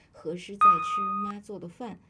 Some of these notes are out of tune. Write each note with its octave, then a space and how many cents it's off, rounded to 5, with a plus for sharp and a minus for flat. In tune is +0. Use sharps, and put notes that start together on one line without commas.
D#6 -5